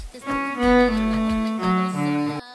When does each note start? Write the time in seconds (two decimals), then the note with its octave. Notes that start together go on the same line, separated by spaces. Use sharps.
0.23 C#4
0.57 B3
0.91 A3
1.60 F#3
1.95 D3